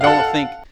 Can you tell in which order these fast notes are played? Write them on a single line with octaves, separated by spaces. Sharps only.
F5 F#5 A4